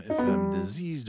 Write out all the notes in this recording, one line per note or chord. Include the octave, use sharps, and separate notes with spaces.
D#4
B3
G3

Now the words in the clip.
if I'm diseased